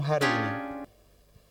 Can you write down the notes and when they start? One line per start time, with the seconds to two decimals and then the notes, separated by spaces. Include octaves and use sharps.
0.21 C#4 D4 F4 G4 G#4 C#5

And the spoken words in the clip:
hari ini.